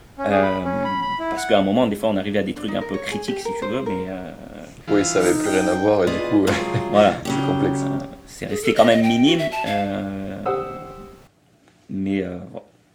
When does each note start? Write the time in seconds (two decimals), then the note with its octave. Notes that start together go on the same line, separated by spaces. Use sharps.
0.18 C#4
0.31 G#4
0.43 B5
0.64 C#4
0.85 B5
1.02 B5
1.19 E4
1.37 F#5
2.56 D4
2.68 D#4
2.81 A#4
2.94 C#5
3.11 G#4
3.28 G4
3.45 A#4
3.62 C5
3.86 A#4
4.88 E3 F4
5.16 D#4
5.46 G5
6.07 F4 G#4 B4 C5 D5 D#5
6.47 C3 F3 F#3 G#3 F4 G#4
7.25 C#3 F#3 G4
8.50 G#4
8.62 A4
8.76 D#5
8.90 D#5
9.03 G5
9.26 F#4
9.38 E5
9.52 A5
9.66 F5
10.46 G4 C5 F#5 D#6 E6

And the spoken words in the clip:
euh, parce qu'à un moment, des fois, on arrivait à des trucs un peu critiques, si tu veux, mais euh, Oui, ça avait plus rien à voir et du coup, voilà. c'est complexe. c'est resté quand même minime. mais bon.